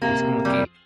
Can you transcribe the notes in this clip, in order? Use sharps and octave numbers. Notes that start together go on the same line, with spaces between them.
C3 A#3
C3 G3